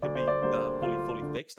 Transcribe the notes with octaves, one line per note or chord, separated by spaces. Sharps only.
D2 D5
C5
D5
D3 G3 A#3 C5
D2 F4
D3